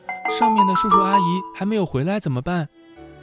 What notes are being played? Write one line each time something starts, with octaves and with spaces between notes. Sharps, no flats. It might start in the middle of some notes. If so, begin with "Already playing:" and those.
F#5
E4 A4 F#5
A5
B5
E6
E4 A4 D6
B5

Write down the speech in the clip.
上面的叔叔阿姨还没有回来怎么办？